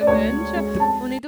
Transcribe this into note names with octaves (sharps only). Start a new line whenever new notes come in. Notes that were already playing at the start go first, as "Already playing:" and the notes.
D5
D2 C#5
G#3
G#3
F2 A5